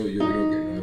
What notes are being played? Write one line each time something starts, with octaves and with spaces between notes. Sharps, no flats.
D#4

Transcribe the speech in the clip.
yo creo que no